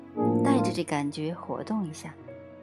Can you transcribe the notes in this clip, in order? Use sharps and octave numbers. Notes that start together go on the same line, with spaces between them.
A2 F3 A#3 D4 G#4
F4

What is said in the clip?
带着这感觉活动一下，